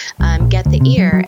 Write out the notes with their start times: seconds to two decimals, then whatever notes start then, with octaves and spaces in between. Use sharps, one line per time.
0.20 C2
0.40 A#1
0.66 D2
0.81 C3
0.97 F#3
1.13 F#3